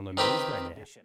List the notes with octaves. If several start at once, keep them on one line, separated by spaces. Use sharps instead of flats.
D#3 C4 G4 A#4 B4